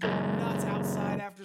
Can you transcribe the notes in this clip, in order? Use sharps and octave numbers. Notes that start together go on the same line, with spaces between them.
C#2 F#2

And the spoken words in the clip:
go nuts outside after